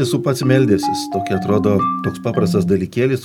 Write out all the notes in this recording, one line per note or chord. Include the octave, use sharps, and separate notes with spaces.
F4
D4
G#5
F5
F#3
C4
D6
G#6
F3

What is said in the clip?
esu pats meldėsis. Tokia atrodo toks paprastas dalykėlis,